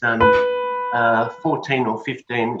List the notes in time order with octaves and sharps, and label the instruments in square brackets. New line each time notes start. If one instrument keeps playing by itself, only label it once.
[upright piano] B4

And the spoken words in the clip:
um, uh, 14 or 15.